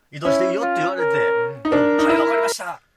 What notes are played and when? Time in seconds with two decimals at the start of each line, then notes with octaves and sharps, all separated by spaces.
0.25 C#4 E4
0.62 F4
0.99 A#4
1.65 D#4
1.72 D4 A#4
1.99 D#4
2.10 E4